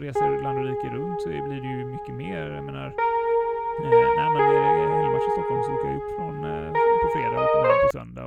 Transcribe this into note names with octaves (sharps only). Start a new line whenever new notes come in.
G#4
A#4
A#4
G#4
A#4
D#5
C5
C#5